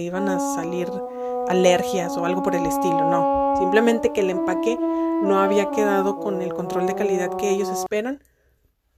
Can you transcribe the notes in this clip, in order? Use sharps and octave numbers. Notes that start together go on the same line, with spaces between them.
C#4
B3
B3
C#4
D4
E4
E4
D4
C#4
E3
F#3
G3
F#3
F#3